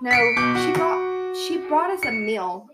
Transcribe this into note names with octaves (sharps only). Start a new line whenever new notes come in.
B6 C#7 D7
B2 D6 G6
F#4
C#7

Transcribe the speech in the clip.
No, she brought she brought us a meal.